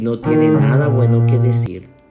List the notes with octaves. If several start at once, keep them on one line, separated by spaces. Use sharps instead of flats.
D#3
C#3
A#2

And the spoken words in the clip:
no tiene nada bueno que decir,